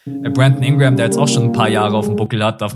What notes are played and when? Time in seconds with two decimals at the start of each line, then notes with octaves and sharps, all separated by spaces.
0.06 C#3
0.27 C#3
0.48 C#3
0.68 C#3
0.90 G3
1.11 A#3
1.31 F4
1.53 G3
1.73 G#3
1.94 G#3